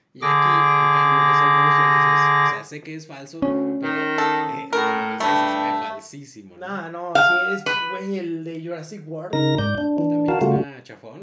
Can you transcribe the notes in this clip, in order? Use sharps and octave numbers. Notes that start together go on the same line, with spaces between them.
D3 G#4 D6 A#6
D2 C#4
D#3
A4
A2 A#4
G2 A3
F5
B4
C#3 D#4 A#4 A#6
G#2 D5 G6
D4
E3 D4
F#4 A#4 F5 A5
C#3 G3 A3 F4 F#4